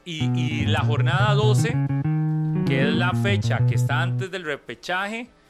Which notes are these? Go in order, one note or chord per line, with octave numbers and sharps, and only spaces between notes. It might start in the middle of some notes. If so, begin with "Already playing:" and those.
B2
A#2
F#2
G#2
G#2
A#2
B2
C#3
B2
C#3
B2
D#3
D#3
C#3
C#3
D#3
F#3
C#3 E3
B3
F#3 A#3
C#3
B2
A#2
G#2
A#2
B2
B2
B2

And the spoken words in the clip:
Y, la jornada 12, que es la fecha que está antes del repechaje,